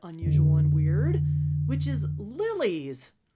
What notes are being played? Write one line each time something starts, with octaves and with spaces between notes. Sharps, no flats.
F2 D3